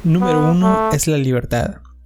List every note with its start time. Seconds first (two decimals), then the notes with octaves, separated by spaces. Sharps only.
0.21 B3
0.63 A3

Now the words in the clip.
Número uno es la libertad.